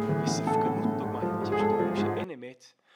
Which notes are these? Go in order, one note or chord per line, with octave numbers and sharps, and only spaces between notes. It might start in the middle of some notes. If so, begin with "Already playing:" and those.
Already playing: A2 G#4
E3
A2
A2 A4
A2
A2
G#2
F3
G#2
G#4
G#2 A4
F3
G#2